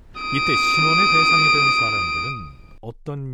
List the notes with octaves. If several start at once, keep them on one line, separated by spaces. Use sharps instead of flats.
D#6 D7